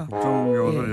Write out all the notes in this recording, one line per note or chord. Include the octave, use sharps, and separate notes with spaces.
G#2
B4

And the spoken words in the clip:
네, 국정교과서를 예.